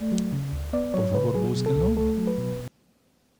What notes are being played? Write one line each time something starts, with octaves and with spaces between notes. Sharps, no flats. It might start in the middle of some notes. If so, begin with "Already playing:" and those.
Already playing: A3 D5
F#3
C#3
D2
B3 D5
F#3 C#5
C#3 B4
F#3 G#4
B2
A4
C#2
A3 A4
F#3
B4
B2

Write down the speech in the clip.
Por favor, búsquenlo.